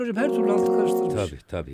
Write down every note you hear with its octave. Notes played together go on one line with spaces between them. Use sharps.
F#3 A#3 C4 F#4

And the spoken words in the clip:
hocam her türlü altı karıştırmış. Tabi tabi